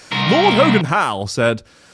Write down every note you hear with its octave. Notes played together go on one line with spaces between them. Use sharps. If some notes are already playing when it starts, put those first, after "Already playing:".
C2 A#4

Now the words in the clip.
Lord Hogan Howe said,